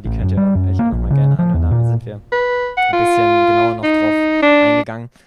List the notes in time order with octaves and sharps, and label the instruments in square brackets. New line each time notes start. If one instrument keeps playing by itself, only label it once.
[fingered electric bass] A1
F#2
G3
F#2
A#3
A#1
C#3
F3
E2
A#2
[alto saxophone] B4
F#5
F4
D#4
D4